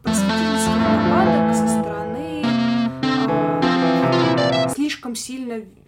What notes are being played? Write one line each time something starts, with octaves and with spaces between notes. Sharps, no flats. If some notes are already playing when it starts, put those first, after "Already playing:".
F2 A3
G3
A3
F2
A2
G2
F3
E3
C3 A#3
D3 C4
E3
D3
F3 C4
E3
C3
F4
A#2 E4
D5
E5